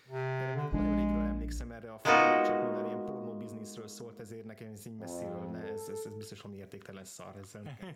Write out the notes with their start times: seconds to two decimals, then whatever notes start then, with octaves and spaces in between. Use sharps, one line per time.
0.08 C3
0.56 D3
0.72 A#1 G#3 D4
2.05 G#3 A#3 B3 D#4 F4 F#4
5.00 F2
5.62 A4